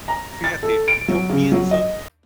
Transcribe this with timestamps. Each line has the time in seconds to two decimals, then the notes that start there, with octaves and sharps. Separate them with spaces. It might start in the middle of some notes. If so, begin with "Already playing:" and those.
0.08 A#5
0.44 A6
0.63 A4
0.88 D7
1.08 F#3
1.30 C#3
1.52 F#3
1.71 D#5